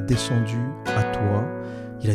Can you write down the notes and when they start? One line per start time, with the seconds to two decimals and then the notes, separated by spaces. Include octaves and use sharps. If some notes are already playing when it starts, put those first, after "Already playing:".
Already playing: E3 C#4 F#4
0.12 A2 A3 E4
0.85 A2 F#3 B3 F#4 B4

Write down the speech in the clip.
descendu à toi. Il a